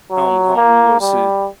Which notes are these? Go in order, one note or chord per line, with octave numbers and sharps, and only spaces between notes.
F#3
A#3
G3